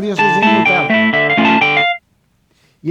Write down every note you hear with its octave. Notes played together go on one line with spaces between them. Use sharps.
D3 A5
A3 E4 A5
D3 G5
A3 E4 E5
D3 E5
F5
A3 C#4 F4
A5
D3 G5
F5